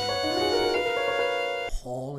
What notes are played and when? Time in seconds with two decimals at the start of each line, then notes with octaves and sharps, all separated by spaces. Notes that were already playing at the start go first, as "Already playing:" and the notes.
Already playing: B4 F#5
0.09 C#5
0.23 D#4
0.30 F4
0.36 F#4
0.41 G#4
0.52 A#4
0.63 A#4
0.74 B4 F5
0.85 A#4
0.97 C#5
1.08 C#5
1.19 B4